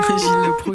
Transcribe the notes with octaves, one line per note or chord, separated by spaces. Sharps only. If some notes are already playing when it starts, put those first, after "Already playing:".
Already playing: G#4
A#4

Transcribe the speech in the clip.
Gilles Le